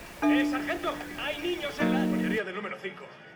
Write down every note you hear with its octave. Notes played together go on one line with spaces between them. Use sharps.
D4 A4 E5
F#3 A#3 D#4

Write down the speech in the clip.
¡Eh, sargento! Hay niños en la... Guardería del número 5.